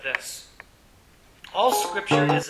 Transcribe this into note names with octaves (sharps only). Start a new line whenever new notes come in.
G#4
F3
D3 A#3 G4 C#5
E3 B3 G5